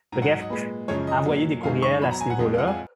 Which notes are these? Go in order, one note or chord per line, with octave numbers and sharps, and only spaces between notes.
G#2 F#3 A#5
F#5
D#5
A#2 G#3 B4
F#2 C#3 F3 G#3 C#5
D#5
A#2 F#3
F#2 D#3 G#3 F5
C#6
B2 F#3 B5
A#5
G#5
F#5
F2 F3 G#3 D#5
F5
F#5
G#5